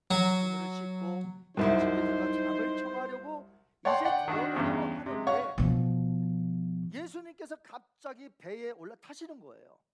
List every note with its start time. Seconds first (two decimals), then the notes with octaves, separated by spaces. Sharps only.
0.11 F#3
1.57 C2 F#2 G3 D#4 E4 C5
3.85 C#5 D5 F#5 G5 A5 C6
4.05 D5 F#5 G5
4.28 D#3 D4 F#4
4.56 E2 G2 C#3
5.06 C3 G#3
5.27 C#5 F5 F#5 C#6
5.58 B2 F3